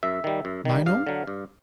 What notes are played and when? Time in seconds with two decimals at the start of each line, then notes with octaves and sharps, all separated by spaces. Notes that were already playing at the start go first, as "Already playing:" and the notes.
0.03 F#2 E5
0.24 D#3 G3
0.45 F#2
0.65 D#3 G3
0.86 G2 F5
1.07 D3 F#3
1.27 G2